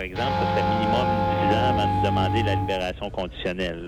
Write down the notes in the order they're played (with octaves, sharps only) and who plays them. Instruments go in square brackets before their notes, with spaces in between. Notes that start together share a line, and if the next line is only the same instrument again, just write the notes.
[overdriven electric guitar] G2 D3 [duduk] F3 [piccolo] G#5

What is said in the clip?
exemple, ce serait minimum 10 ans avant de demander la libération conditionnelle.